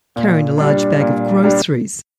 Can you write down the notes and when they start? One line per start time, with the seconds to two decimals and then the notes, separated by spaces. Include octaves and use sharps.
0.16 A#2
0.58 G3 D4
1.01 A#2
1.44 G3 D4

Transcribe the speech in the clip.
carrying a large bag of groceries.